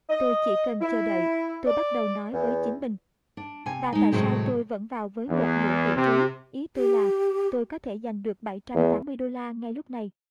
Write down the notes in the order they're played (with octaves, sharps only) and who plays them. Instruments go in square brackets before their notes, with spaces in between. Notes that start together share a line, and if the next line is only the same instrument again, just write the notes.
[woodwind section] D#5
E4
D5
E2
[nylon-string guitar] D4
C3 G#5
G#3 D#4
A2 C3 F3 F#3 G#3 C4
[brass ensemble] E2
C3
[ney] G4
[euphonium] E2